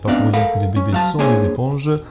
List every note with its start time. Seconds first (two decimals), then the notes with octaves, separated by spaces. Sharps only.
0.08 B3 C4 D4 D#4 D5 F5
0.33 A4 A#4 F5 F#5 B5
0.76 C#4
0.92 F#3 F5 A5
1.19 A#3 D4 G#4 C5 C#5 G#5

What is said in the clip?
pas pour rien que les bébés sont des éponges.